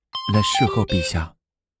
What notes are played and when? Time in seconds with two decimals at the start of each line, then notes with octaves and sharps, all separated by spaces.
0.15 C6
0.35 C6
0.55 G5
0.67 G4
0.90 C5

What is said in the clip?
来侍候陛下？”